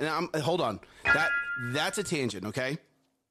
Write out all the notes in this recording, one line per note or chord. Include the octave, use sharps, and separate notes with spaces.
F6 G#6 B6 D#7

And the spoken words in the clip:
And I'm hold on. That that's a tangent, okay?